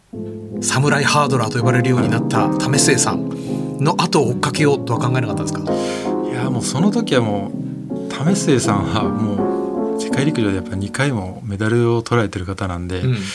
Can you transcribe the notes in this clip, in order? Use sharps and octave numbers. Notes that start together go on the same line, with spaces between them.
G#2 F3 A3
G#2 F3 G#3 B3
D3 G3 A#3
D#3 G#3 B3
B2 G#3 C4 F4
C#3 E3 G3 A#3 D#4
D#3 G3 C4 D#4 G4
C3 E3 A3 D4 F4
C3 E3 G#3 C#4
C3 D#3 G#3 C4 F4
G3 A#3 D4 G4 B4
G2 D#3 F#3
A#2 F3 G#3 C#4
D#3 G#3 C#4
G2 D#3 G3
G#3 C4 F4 A#4 D#5
F3 G#3 C4 D#4 F#4
D#3 G3 B3 E4
E3 G3 B3 D4 G4
D3 F3 A#3 C#4
C3 D#3 G3
F#3 A3 C#4 F#4
C#3 E3 G#3 C4 E4
C3 E3 G#3
G3 A#3 D4 G4
F3 G#3 C#4 F#4
A3 C#4 F4
F#3 A#3 D4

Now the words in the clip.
サムライハードラーと呼ばれるようになった為末さんの後を追っかけようとは考えなかったんですか？いやもうその時はもう為末さんはもう 世界陸上でやっぱ2回もメダルを取られてる方なんで、うん。